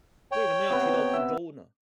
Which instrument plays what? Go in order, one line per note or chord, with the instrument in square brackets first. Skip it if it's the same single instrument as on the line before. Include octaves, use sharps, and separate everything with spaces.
[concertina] C#5 G5
[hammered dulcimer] C3 B3
E5